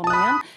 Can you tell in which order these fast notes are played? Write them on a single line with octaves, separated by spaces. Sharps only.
A5 D#6 F#6 B5